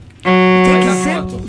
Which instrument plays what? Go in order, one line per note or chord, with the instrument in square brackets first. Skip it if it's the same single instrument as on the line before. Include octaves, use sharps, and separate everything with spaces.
[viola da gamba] F#3